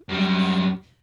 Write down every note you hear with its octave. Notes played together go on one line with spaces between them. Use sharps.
F#2 G3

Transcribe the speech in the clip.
and then